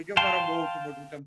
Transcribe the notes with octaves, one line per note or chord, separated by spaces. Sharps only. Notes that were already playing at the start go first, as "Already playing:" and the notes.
F5 G5 A5 C6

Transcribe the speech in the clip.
идем на работу, может быть, там